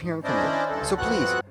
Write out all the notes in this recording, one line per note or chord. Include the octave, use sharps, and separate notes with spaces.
C#4 D4 E4 C5 D5 D#5
G2 A4
F2 B3 C4 F#4 F#5 F#6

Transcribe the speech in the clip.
hearing from you. So please